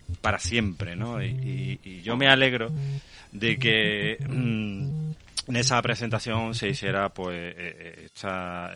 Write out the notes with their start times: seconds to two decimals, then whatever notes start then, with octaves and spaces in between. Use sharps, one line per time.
0.09 F2
0.26 F#2
0.44 F2
0.62 F#2
0.79 G#2
0.98 A#2
1.16 C3
1.23 A#2
1.30 C3
2.69 D#3
2.76 C#3
3.48 D#3
3.57 C3
3.66 C#3
3.83 F3
4.02 D#3
4.19 C#3
4.27 C3
4.34 C#3
4.80 C#3
4.91 D#3
5.62 C3
5.86 C3
6.10 A#2
6.34 G#2
6.52 A#2
6.69 C#3
6.87 C3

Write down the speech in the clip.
para siempre, ¿no? Y, yo me alegro de que mm, en esa presentación se hiciera pues este